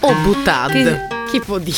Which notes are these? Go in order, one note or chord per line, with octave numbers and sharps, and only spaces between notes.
D#3
C#4
G4
A#3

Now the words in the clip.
O, o buttad. Che- Chi può dire?